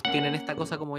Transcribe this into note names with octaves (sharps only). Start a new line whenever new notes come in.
A#3 C#4 F#5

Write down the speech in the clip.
tienen esta cosa como